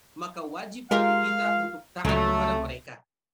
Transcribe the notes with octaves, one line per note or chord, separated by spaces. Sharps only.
G#3 F4 G4 A#4 F5
C#2 F#3 G3 A3 A4